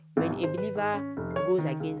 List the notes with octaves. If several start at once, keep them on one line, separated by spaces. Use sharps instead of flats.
G#1
C2
C5
B4
G#2
C#4
F1
C#5
D#3
C#2